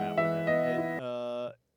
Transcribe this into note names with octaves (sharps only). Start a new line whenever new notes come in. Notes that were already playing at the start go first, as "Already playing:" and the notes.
Already playing: E3 G#3 E5 F#5
E3 E5
B3 D#5
E4